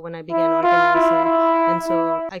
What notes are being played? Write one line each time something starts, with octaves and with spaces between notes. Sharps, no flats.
E4
F4
E4
E4
E4